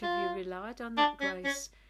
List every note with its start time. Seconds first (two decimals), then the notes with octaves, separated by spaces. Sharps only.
0.03 F4
0.97 D4
1.21 C#4
1.44 C#4